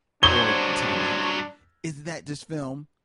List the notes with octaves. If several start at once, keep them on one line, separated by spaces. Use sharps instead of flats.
G2 F#3 D4 F#4 C5 C#5 G7